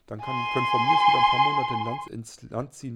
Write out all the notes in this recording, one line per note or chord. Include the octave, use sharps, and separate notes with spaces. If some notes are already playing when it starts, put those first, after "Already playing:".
G#5 C6